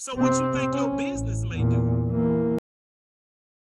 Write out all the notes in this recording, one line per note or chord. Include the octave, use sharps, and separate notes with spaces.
C3 C4
C#4
A1
E2 A#2
E3 A#3